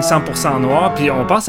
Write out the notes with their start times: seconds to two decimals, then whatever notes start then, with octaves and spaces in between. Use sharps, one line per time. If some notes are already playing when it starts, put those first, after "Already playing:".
Already playing: E3 E5
0.12 E2
0.32 B2
0.51 G#3
0.70 G2 F5
0.89 D3
1.08 F#3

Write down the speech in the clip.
100% noir, puis on pense